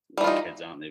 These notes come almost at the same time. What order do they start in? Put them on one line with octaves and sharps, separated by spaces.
G3 E3 F4 D#4